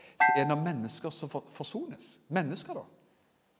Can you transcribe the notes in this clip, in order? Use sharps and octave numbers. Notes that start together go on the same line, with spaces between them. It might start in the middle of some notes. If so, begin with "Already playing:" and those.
F#5 A5 G6 B6 C7